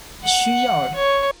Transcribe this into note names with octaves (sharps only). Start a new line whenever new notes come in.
F#5
C#5